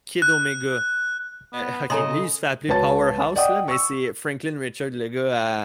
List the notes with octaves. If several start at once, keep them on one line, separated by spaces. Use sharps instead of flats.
F#6
B3
C#3 A4 D#5 A#5 C6
C#2 F#4 B4 C#5 A5 A6
D5 D#5 F#5 G5 D#6
C#6 E6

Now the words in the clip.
Kid Omega. Euh, ok, lui, il se fait appeler Powerhouse, là, mais c'est Franklin Richard, le gars